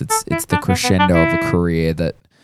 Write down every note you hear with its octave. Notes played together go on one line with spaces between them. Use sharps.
A4
E4
D4
B3
B3
D4
E4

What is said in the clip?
It's it's the crescendo of a career that,